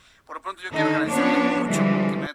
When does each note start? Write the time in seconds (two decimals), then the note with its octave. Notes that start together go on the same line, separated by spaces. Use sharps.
0.71 D3 D#3 D#4 A4
1.08 F3 B3 C#4 D4 C#5
1.67 D3 E3 F3 G3 G#3